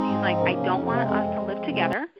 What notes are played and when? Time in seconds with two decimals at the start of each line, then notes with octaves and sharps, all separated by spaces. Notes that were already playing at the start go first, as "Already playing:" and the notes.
Already playing: G#3 C4 D#4
0.09 G#2
0.24 F3
0.40 C3 A#3 C#4
0.56 C3
0.72 F2 C#4
0.83 C4
0.88 C3
0.94 A#3
1.03 F2 G#3 C4
1.21 F2
1.37 F2
1.54 F2
1.70 C3 G#3 C4